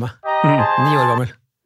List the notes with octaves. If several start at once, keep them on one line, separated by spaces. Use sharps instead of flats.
G4 D#5 A#5
G#4 C5 A5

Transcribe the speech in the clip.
med. Mm. Ni år gammel.